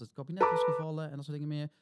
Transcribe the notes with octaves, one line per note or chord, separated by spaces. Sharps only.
A4 B4 A#5 D6